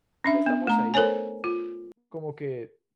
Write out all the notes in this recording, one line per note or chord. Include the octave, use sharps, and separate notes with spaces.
C#4 D4 E5
B3
A3 A#5
A4 A#4 C5 C#5 G#5
F4